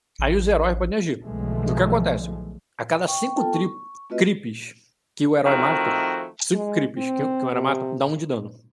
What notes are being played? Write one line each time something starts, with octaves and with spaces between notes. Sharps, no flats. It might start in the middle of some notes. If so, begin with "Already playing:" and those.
A1
B1 D3 E3 F3 G#3 A3
G5 C#6
B3 F4 A4 G5 A5
C#6
A3 C4 F4 F#4 B4 D#5
D#3 F3 A3 C4 E4 F#4
G#3
C4
C3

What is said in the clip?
Aí os heróis podem agir. O que acontece? A cada cinco tri... creeps que o herói mata, cinco creeps que, que o herói mata, dá um de dano